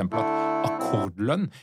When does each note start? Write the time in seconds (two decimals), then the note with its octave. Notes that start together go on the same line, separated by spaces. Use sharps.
0.11 D3 A3 E4 A4
0.78 B2 F#3 C4 E4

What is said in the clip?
at akkordlønn